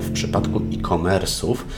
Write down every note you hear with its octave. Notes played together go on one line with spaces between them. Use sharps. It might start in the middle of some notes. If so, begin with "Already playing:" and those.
Already playing: F2 C3 D#3 A3
F2 C3 D#3 A3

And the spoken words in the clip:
W przypadku e-commerce'ów